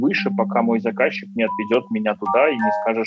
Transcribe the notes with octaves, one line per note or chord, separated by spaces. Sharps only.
G3
B5
G5 A#5 D6
D#5 G#5 A#5 G6 A6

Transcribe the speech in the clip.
выше, пока мой заказчик не отведет меня туда и не скажет,